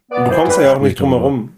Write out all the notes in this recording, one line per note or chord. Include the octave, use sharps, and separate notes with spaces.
B3 D5
E3 C5
G3 B4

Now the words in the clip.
Du auch kommst ja auch nicht drum herum.